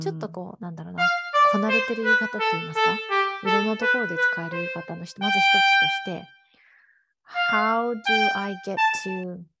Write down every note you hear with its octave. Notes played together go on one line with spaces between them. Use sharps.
F5
D5
C5
B4
A4
A4
G4
A4
B4
B4
C5
G5
F5
G5
A5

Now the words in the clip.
ちょっとこう、なんだろうな、こなれてる言い方と言いますか、いろんなところで使える言い方の一まず一つとして、How do I get to